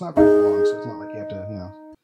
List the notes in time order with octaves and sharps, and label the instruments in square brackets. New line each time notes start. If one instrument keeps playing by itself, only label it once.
[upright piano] D#4 [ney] G#4